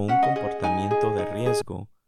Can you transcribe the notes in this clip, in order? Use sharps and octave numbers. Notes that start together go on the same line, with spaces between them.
C#4 F#5
D#5
G#4 D#5
D#4 G#5
G#4
D#4
G#4